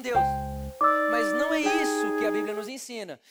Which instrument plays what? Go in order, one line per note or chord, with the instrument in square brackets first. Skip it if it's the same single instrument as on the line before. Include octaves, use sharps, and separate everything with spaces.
[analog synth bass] C#2 [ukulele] C5 G5 G#5
[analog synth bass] D#4 [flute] D5 [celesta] D6 E6
[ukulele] G4 C#5 [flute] G#4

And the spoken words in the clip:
Deus. Mas não é isso que a Bíblia nos ensina,